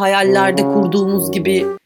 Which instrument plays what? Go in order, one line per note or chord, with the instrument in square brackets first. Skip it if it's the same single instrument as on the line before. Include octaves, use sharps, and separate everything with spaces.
[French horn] C3 [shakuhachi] F#4
[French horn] C#3
F#2
F#2
[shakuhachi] G4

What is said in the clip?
hayallerde kurduğumuz gibi